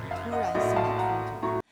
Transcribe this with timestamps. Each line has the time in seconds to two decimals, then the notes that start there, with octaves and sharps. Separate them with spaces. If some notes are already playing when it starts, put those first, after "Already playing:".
Already playing: F#1 F#2 F3
0.11 F5
0.32 D#5 F#5
0.55 A#1 A2 F#3 D#5 F#5
0.76 F5 A5
0.98 F#5 A#5
1.42 A2 F#3 A#5 C#6